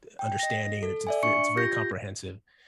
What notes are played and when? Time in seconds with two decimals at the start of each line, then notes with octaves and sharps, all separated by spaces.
0.19 G5
0.39 D#5 A#6
0.83 A4
1.07 D5 E5 G#5
1.23 D4 C#6 C#7
1.57 F4 G4 G6 A#6